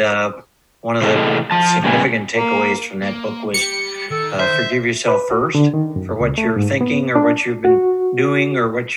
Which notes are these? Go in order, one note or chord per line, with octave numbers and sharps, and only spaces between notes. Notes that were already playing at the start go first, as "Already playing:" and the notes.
A2 C3 E3 G#4 A4 D#5
F3 A5
G2 C#3 G#3 B3 G#5
A#3
A#3
G3 C#7
D#3 A4
C5 E5
B4
F#4
D3
D#3
F#2
C#2
A3
G#2
B3
D4
F#4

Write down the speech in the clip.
uh, one of the significant takeaways from that book was uh, forgive yourself first for what you're thinking or what you've been doing or what